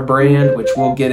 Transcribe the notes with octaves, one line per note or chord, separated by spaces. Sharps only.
D4
C5
C5
F5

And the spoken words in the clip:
brand, which we'll get